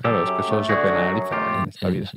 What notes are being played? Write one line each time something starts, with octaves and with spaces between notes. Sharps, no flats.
F#3 G4 A4
F#2
A3
D3 F#4 G#4
F#3
F#2
A3 F4 G4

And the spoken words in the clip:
claro. Es que eso se penaliza en esta Eh, vida.